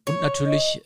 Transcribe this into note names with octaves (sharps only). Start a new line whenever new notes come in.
C#5
D#5